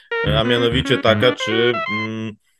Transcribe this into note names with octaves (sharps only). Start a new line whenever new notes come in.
A#4
D2
B3
C4
D#2
C#4
G#2
D4
C5
F#4
E5
C6